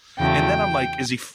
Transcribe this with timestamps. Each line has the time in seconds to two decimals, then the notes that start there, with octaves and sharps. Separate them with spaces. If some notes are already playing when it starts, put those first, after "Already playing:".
0.18 E2 C#3 F#3 A3 G5